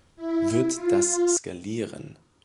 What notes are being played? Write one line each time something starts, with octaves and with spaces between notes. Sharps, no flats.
E4
F4